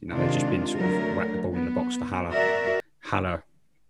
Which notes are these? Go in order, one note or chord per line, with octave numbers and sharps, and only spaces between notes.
C3 D#3 G#3 D4 F4
D3 F#3 A3 A#4
B3
F#4 A#4 D5 E5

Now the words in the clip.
You know, they've just been sort of whack the ball in the box for Haller. Haller,